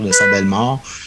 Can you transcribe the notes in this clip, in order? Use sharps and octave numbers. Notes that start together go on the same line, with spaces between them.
B4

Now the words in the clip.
de sa belle mort